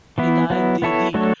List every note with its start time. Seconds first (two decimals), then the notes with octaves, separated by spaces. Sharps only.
0.18 E3 B3 E4
0.50 F#3 B3 E4
0.82 B3 E4 A4 C#5
1.14 F#3 A3 D4 A4 C#5